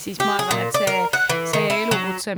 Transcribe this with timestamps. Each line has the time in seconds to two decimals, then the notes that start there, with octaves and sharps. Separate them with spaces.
0.20 G4
0.39 G#4
0.51 A#2
0.74 D5
0.87 A#4
1.13 F#5
1.30 E3
1.53 D#3
1.70 E4
1.91 F#3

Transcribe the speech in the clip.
siis ma arvan, et see, see elukutse,